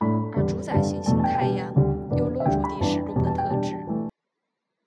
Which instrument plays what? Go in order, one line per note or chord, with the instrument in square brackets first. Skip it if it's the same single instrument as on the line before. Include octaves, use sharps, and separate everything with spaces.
[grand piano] A2 A3 D4 B5
E2 D3 G3 D4
G2 D3 G3 B3 D4 A5
E2 B2 A3 D4 A5
A5
G5
G5
B2 G3 B3 D4 A5
D2 D3 G3
E2 B2 B3 D4
E5
D2 D3 G3 G5
B5
G2 E3 B3 D4 A5
E2 B2 G3 A5
A5
G5
B2 G3 D4 A5
E3 A3